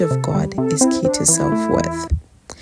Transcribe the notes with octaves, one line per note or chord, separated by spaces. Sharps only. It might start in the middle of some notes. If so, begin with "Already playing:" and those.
Already playing: A4
C3
G3
C3 A4
C4 E4
C4 D4
E3 E4
A3
E2